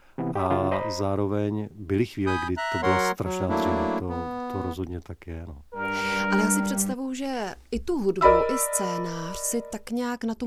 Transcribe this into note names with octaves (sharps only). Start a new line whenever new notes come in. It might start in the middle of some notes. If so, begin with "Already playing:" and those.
C3 E3 B3
G4 E5
C#3 F4
C5 D#5 A#5 B5
G#5 B5 D#6 G6
E5 A#5 F#6
F#3 A#4 C#5 F#5 C6
F#3
F#3 A3 A#3 D4 E4
B3
G2 G3 A#4
A#4 D5 D#5 B5 E6